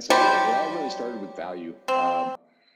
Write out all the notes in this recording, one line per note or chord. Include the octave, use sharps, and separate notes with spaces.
F#3 G3 G4 C5
C4